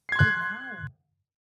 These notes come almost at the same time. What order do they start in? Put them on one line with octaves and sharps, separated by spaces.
C7 G#6 C6 F#6